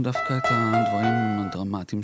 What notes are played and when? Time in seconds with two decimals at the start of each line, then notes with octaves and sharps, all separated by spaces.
0.15 E5
0.44 E5
0.73 F5
1.03 F#5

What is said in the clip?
דווקא את הדברים הדרמטיים